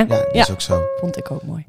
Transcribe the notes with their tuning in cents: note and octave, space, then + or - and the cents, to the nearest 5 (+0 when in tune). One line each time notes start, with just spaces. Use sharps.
C#5 +0
C#5 -45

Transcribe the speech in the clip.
Ja, dat Ja. is ook zo. Vond ik ook mooi.